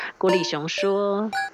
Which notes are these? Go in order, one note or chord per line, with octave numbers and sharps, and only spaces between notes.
F4 D5 A#5
D5
G5 F#6 G#6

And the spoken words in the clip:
郭立雄说